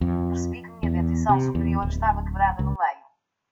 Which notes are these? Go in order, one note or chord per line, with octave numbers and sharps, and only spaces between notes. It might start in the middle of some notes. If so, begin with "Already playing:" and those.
F2
E2
C3
E2
D1
C#2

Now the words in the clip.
percebi que minha dentição superior estava quebrada no meio.